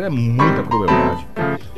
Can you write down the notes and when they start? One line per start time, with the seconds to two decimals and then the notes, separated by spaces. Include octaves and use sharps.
0.39 G#2 D#3 G3 C4 B5 C#6
0.71 A#5 C6
0.88 B2 F#3 A3 C4 A5 B5
1.36 C#3 F3 A3